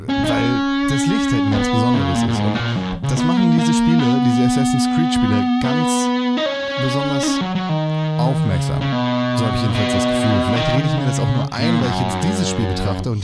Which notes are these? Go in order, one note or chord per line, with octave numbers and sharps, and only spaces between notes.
C#4
D#4
C#4
B3
C#3
A#2
A#2
G#2
A#2
F#2
C#3
B3
A#3
A#3
B3
B3
D#4
C#4
D#4
C#4
F#3
F#3
D#3
C#3
C#3
B2
A#2
B2
D#3
D#3
C#3
A#2
F#2